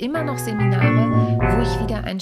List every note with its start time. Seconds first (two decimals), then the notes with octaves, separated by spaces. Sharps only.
0.15 B2 G#4
0.59 B2 G4
0.81 A#2 C4 D4 A4 C#6
1.11 A2 F#4 D#5
1.39 G#1 D#2 C3 F#3 A5 A#5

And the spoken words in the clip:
immer noch Seminare, wo ich wieder ein